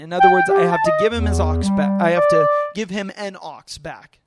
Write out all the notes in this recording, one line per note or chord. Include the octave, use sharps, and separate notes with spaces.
G5
G4
A5
D#5
E2
G3
D5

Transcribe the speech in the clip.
In other words, I have to give him his ox back. I have to give him an ox back.